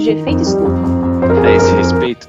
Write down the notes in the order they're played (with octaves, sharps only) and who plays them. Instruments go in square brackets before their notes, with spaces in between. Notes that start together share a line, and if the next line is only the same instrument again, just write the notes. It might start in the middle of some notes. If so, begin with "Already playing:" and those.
Already playing: [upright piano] D#4
[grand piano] D#3
F2
G3
F2
F2
F2
[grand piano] F2 [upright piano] C5
[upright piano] A#4
G#4
[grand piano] F2
[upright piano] A#4
[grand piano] F2 [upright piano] A#4
[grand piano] F2